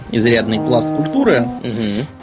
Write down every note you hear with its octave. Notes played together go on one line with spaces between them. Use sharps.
E2
D#3
B3